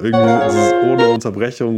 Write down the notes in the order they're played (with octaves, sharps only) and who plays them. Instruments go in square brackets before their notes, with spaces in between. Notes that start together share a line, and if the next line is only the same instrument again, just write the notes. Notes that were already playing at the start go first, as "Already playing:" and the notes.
[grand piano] C#5 [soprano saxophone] F#5
[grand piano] A#4
[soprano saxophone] F5
[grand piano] G#4
[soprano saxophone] C#5
[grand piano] F4
[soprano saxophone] C5
A#4